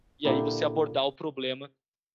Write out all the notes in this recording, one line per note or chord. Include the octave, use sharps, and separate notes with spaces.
A#2 D3 A#3 E4 G4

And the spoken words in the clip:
e aí você abordar o problema